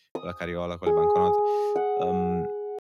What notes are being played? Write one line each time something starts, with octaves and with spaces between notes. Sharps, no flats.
D#6
G#4
F#5